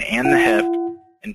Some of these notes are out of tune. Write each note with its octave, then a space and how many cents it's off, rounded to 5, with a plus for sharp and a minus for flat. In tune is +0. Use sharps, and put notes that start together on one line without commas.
F4 -45 F#5 +15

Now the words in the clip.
and the hip in